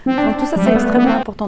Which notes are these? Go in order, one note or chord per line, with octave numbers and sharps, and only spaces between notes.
C4
D4
G3
A3
B3
B3
C4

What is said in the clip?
Donc tout ça, c'est extrêmement important.